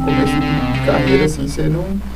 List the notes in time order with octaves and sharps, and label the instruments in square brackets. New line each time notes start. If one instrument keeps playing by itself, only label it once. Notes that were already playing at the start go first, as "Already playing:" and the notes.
Already playing: [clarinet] C4
[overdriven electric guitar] D3
D3
D3
B2
C3
D3
F#3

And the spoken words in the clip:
Começo de, de carreira, assim, você não,